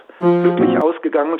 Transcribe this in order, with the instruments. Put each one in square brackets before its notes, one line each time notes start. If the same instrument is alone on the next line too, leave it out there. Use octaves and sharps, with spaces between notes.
[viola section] F3
[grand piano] A#2 F#3 C4 F#4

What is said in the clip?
glücklich ausgegangen